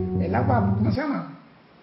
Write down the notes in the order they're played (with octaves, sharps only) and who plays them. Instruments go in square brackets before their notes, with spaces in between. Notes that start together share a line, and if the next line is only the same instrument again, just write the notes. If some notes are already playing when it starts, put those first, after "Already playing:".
Already playing: [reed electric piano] F#2 F#3 F#4
F#2
A2
G3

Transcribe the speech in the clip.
el agua, ¿cómo se llama?